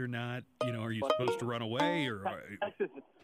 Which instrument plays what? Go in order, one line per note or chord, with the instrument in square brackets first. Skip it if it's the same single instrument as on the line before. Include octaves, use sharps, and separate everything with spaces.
[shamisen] D#5
D#5
A#4
D4